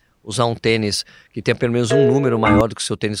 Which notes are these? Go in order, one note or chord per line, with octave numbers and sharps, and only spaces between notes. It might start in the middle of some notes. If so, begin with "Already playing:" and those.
G#4 A#4 E5
D#2 A#2 A3 D#4 A5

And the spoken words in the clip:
usar um tênis que tenha pelo menos um número maior do que o seu tênis